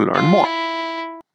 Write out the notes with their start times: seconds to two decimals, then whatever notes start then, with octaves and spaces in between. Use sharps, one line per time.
0.14 F4
0.44 E4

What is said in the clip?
learn more.